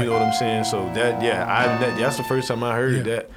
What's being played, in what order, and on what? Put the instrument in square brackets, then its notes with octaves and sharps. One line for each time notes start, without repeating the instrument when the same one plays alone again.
[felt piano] F5 F#5 [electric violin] C6
[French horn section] A#2 [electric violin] E4
[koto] D#4 F#4 C#5 [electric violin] A5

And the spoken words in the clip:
You know what I'm saying? So that yeah, I that, that's the first time I heard that.